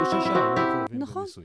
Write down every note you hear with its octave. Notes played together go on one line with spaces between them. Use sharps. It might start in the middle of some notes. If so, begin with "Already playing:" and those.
Already playing: C4 F#4
E4
E4
C4 F#4
E4 G4